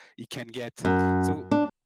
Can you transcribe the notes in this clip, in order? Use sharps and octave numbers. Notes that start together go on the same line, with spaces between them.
F#2
D4